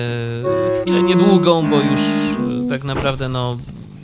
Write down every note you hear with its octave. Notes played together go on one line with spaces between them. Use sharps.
A2 F#4 C#5
F#3 F4
D#3 G#3 A3 D4
B3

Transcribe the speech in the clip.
Yy, chwilę niedługą, bo już yy, tak naprawdę no,